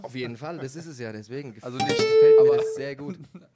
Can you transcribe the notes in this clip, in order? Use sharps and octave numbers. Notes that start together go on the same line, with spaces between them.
G5
A#4
A4